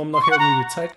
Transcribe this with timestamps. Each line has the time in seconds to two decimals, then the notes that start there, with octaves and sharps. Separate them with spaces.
0.14 C6
0.22 C#6
0.31 F#5
0.39 A#5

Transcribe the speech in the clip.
haben wir nachher irgendwie die Zeit